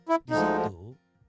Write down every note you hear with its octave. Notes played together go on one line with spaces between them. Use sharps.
E4
D2 D3 F3 G#3 D#4